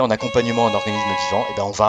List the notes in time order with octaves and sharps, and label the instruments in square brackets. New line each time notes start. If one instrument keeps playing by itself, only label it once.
[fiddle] C#5
[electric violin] G#5
G#5 B5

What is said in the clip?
en accompagnement d'un organisme vivant, eh ben, on va